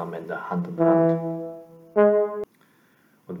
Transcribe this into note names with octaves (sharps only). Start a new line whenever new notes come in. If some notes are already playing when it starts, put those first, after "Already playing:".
E3
G#3